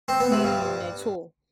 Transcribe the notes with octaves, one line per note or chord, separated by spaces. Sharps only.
C4
B3
C3
G2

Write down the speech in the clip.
嗯，没错，